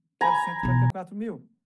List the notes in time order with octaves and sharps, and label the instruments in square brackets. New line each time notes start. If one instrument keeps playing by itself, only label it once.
[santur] G#5 A#5 B5
[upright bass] B2 E3